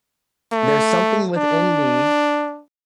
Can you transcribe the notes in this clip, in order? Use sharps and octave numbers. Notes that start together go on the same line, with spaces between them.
A3
D4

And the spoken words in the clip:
there's something within me